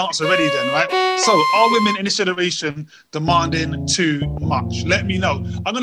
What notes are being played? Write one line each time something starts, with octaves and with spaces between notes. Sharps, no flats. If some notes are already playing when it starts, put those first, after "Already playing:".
C#5
F#4
C6
E2 C#3
C#2 D3
F2 A2 F3 A#3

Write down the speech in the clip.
answer already, then, right? So, are women in this generation demanding too much? Let me know. I'm going